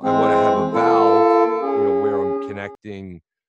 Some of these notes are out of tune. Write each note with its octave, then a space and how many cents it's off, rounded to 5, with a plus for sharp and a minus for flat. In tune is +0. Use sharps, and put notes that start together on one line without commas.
E3 +0 G#3 +0 C4 +5
A#3 +0 F4 -45 A4 +10
C#4 +0 G#4 -35